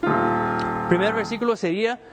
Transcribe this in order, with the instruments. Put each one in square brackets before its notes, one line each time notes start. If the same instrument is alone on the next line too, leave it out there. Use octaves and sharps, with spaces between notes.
[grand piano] D#1 F4